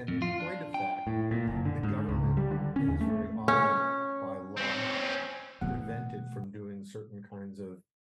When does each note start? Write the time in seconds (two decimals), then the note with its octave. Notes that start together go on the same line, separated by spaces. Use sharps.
0.08 F2
0.22 F4
0.40 D4
0.74 G5
1.07 A2
1.31 A#2
1.47 F#1
1.65 D3
1.83 G#2
2.09 C#2
2.37 G3
2.51 D3
2.76 C#4
2.88 E2
3.01 A3
3.48 C#4
4.57 C4 C#4
5.61 B2 E3 A3 F#5